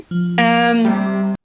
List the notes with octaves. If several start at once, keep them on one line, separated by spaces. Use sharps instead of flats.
F3
C3 G3